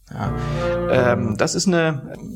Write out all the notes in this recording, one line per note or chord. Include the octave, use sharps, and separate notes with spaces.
A#1 D3
F3
G2